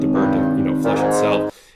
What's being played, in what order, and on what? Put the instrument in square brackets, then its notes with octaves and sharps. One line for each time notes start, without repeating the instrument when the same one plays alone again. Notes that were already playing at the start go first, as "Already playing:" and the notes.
Already playing: [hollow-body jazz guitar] C3 D#3 G#3 C#4
[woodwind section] G2
A#2
G#2